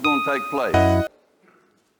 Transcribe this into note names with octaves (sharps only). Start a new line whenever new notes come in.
D#6
F#2 E4 D#5 F#5